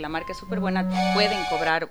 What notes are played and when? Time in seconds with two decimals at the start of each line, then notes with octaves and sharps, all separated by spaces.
0.17 C6
0.47 F#3
0.93 D5 F#5 G#5